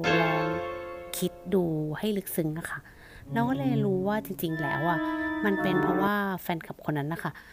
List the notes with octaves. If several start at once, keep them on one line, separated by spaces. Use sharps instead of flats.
F4 A4 C5 C#5
C#3
E4 A6
D#4
D3 G3 D#4 F#4 F5 E6